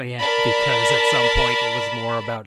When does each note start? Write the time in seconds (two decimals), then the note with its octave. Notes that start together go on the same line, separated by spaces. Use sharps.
0.18 A#4 D5 A5 B5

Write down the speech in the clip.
yeah, because at some point it was more about